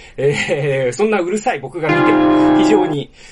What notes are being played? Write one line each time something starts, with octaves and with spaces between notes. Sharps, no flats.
C3 D#3 G3 F4 G#5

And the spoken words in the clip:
えーそんなうるさい僕が見ても非常に